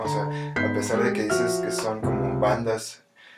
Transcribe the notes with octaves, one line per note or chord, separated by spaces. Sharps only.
D3 A#5
G#2 B3 G6 B6 C7
G#3 G4 G#4
F3 F#4 E5 F6
C#2 C3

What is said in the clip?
O sea, a pesar de que dices que son como bandas